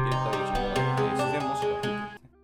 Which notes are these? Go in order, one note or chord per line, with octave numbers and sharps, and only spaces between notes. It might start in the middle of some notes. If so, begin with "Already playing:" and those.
Already playing: C3
D#4
G3
B3
C3
G#3
D4
G#4
G#3
G#3